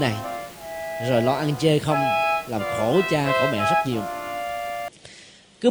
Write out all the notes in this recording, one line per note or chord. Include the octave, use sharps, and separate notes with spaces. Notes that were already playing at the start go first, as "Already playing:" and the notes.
Already playing: A3 C4 F4
D5 F5
E5 G#5
B3 F4
E5 G#5
B3 F4 D5 F5
C5 E5
C5 E5
E5 G#5
A3 D4 F4 D5 F5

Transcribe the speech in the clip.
này. Rồi lo ăn chê không, làm khổ cha, khổ mẹ rất nhiều cứ